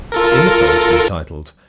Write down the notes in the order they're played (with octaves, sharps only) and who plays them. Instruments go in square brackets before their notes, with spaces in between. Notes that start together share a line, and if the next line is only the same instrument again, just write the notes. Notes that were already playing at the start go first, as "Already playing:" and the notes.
[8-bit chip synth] F4 A4 A#4